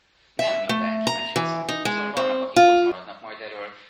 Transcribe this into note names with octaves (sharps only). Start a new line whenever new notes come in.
E5
A3
A#5
E3
D#4
G#3
C4
F4